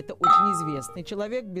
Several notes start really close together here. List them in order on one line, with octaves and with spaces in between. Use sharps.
E6 G5 D#6 A5